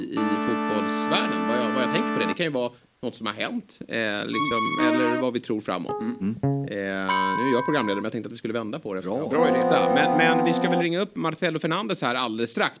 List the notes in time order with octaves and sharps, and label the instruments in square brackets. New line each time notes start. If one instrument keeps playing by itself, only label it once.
[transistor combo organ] A3 D4
[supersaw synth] C#6
D#4
[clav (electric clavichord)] G#4
C#3
[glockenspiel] B5 C6 G6 C#7
[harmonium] F3 B3 C4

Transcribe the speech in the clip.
i fotbollsvärlden. Vad jag, vad jag tänker på det. Det kan ju vara något som har hänt. Eh, liksom, mm. Eller vad vi tror framåt. Mm. mm. Eh, nu är jag programledare men jag tänkte att vi skulle vända på det. Bra, bra idé. Men, men vi ska väl ringa upp Marcelo Fernandes här alldeles strax.